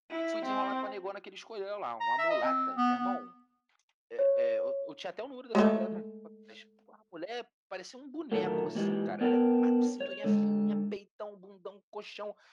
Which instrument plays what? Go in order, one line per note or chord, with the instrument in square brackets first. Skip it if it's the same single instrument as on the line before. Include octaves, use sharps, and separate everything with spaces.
[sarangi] E4
C4
[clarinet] A#5
E5
D#5
C4
B3
B3
[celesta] C#5
[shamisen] G#3 A3
[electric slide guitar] A#2 D3 D#3 F#3 A3 A#3
A#2 E3 G3 G#3
B3 D4 A#4 B4 C#5 G5
C#5
D3 G#3